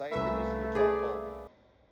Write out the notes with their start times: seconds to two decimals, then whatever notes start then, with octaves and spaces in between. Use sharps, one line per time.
0.11 C2 A3 A#3 C#4 B4 E5
0.75 G#4 D5